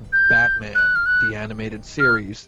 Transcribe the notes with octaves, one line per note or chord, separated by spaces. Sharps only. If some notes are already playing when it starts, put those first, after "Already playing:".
G6
F#6
F6
F#6
F6